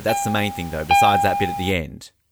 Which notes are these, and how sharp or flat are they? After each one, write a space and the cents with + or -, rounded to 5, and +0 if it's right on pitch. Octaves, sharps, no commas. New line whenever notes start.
G5 +40
G5 +45